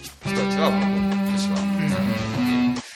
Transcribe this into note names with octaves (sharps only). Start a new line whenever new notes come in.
G3
F#2
G2
A2
C#3
B2